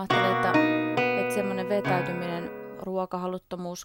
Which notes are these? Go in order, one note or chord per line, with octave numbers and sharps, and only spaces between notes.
B2 A#3 F#4
D#4
B3
C#3 G#3 B3